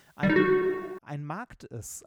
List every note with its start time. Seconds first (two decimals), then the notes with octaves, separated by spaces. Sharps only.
0.23 G3
0.29 D#4
0.36 F#4